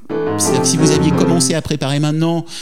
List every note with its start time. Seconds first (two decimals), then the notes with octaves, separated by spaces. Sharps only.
0.10 E3 A3 D4
0.26 G#2
0.43 F3 A3 D4 G4
0.60 C3
0.77 D#3 F#3 A3 C#4
0.94 F2
1.10 C#3 F3 A3 C4
1.28 C3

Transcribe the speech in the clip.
c'est-à-dire que si vous aviez commencé à préparer maintenant,